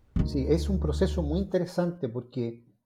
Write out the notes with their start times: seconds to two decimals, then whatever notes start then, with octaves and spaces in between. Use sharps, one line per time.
0.16 D2 D#3